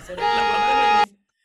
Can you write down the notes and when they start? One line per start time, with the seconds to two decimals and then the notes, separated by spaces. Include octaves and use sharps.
0.20 G#4 A#4
0.71 A#4